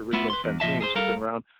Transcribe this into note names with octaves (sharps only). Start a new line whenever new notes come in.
A3 B3 E4 F4
B4 C6
E2
A#2 F3 D#5 E5 A5
G#4 A4 C5
G3 A4 A#4 F5